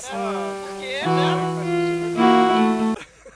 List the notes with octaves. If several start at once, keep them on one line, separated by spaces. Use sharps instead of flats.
G3
E3 F#4
F4
A#3 E4 F#4
A3